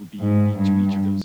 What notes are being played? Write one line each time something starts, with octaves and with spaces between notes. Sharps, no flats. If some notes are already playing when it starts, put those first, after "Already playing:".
G#2
G2